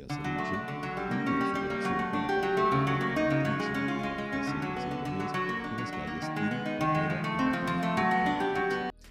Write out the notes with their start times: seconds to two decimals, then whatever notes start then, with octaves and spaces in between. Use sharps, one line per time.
0.09 D3
0.24 F#3
0.38 A3
0.54 D4
0.68 D3
0.83 F#3
0.97 G3
1.11 A#3
1.26 C#4
1.41 G3
1.55 G3
1.70 A#3
1.85 F#3
1.99 A3
2.13 D4
2.29 G4
2.43 F#3
2.57 A3
2.72 C#3
2.87 F#3
3.01 A#3
3.16 D#4
3.30 C#3
3.45 F#3
3.60 G#3
3.74 C#4
3.88 F4
4.03 G#3
4.18 G#3
4.32 C#4
4.47 D3
4.62 F#3
4.76 B3
4.91 D3
5.05 D3
5.20 F#3
5.34 F#3
5.49 A#3
5.64 D4
5.78 F#3
5.93 F#3
6.07 A#3
6.22 D#3
6.36 G#3
6.51 B3
6.66 D#4
6.81 D#3
6.95 G#3
7.10 F3
7.24 A3
7.39 C4
7.53 F3
7.67 F3
7.83 A3
7.97 F#3
8.11 B3
8.26 D4
8.40 G4
8.55 F#3
8.71 B3